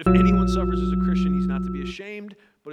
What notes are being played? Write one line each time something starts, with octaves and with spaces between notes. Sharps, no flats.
A#1 F#3 F4 E6